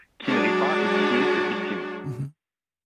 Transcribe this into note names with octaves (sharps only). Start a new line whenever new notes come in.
F#3 G#3 D4 F#4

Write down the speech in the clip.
qui ne rit pas et qui est cette victime. Mhm.